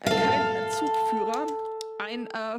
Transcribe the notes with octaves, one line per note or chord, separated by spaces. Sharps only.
A4 F5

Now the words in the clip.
äh, kein Zugführer, ein äh,